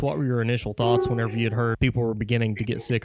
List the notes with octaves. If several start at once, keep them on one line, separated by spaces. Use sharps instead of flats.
F#4
G4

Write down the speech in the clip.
What were your initial thoughts whenever you had heard people were beginning to get sick